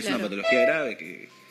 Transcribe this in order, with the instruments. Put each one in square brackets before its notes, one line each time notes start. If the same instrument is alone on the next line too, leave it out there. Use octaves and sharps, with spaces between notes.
[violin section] E5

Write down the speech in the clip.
es una patología grave, que,